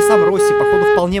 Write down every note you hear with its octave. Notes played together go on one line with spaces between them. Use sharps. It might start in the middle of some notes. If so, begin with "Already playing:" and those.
Already playing: G#4
G#4